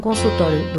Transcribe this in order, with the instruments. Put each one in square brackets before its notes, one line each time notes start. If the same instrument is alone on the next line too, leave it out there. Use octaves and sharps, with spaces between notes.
[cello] F2 [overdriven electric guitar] C4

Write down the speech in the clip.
consultório do